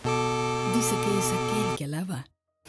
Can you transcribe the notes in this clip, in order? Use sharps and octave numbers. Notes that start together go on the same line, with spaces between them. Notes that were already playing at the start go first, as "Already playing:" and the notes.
B2 A4 D6